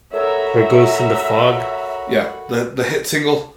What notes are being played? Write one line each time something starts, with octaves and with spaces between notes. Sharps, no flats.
F#4 A4 A#4 C#5 E5 A#5 B5